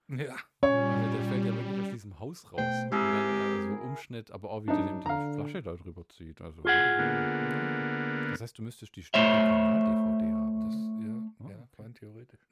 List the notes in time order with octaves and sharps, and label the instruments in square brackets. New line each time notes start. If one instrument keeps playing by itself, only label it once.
[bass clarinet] A#2 [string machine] G3 [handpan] C#4 [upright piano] C#5
[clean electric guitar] B2 A3 C5 [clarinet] G5
[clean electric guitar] G#3 C4 [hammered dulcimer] E4 G#4 A#4 [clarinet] G4
[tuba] F#2 [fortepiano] D4 D#4
[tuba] D3 [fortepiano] F5 A#5
[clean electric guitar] F4 G#4 F#5
[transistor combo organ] D3 A#3 B3
[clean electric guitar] A3 C5 C#5 E5